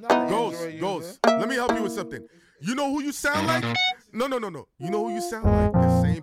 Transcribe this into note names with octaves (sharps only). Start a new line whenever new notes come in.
E3 B3 D#4
A#3 E5
A#3 E4
G2
B2
A#2
F#5
F4
G1 E2 G#2 G#3
F2 A#2 F3 C4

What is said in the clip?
not an Ghost, Android user. Ghost. Let me help you with something. You know who you sound like? No, no, no, no. You know who you sound like? The same